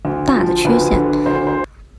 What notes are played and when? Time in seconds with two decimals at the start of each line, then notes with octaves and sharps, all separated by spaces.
0.05 D2
0.35 F3
0.65 D2 B4
0.96 D3
1.26 D2 C5
1.47 C5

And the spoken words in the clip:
大的缺陷。